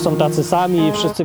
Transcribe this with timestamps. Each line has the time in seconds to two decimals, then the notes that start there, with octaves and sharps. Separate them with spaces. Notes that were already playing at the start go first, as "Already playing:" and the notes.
Already playing: D#3 F3
0.78 G#3
0.94 G#3